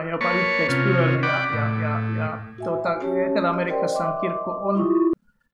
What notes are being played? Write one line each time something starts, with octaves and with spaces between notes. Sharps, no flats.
A#3 B4 C#5 A5 C#6
C3 C#4 F4
D5 F#5 G5 B5 D6
A2
F#4 E5 G#5
C#4 G4 C#5 A5
D#5
A#4 C5 D5 D#5 G5 C6
D#5 E5 C6 D6
E4 F4 G4 C#6 D#6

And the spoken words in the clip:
ja jopa yhteistyöllä. Ja, ja, ja, ja tuota, Etelä-Amerikassa kirkko on,